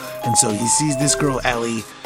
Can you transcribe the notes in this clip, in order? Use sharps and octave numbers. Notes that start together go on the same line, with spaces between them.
D#5
G#5
D#5
A5
E5
G4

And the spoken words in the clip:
And so he sees this girl, Ellie